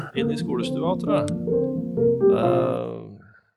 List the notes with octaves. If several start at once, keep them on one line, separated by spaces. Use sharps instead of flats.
D3 A#3 A#4
F3 A#3
D3 C4 C5
F3 A#3
D3 D4 D5
F3 A#3
A#4
D3 C4 C5
F3 A#3
C3 A#3 A#4
G3 A#3 G4
C3 F4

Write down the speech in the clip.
inn i skolestua, tror jeg. Eh,